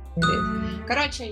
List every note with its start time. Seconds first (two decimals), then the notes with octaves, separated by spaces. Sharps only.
0.22 A1 F#3 A3 D#6 F#6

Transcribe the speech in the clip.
умереть. Короче,